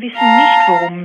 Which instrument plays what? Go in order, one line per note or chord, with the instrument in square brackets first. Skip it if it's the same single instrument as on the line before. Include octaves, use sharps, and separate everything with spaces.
[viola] F5 A#5 [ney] A5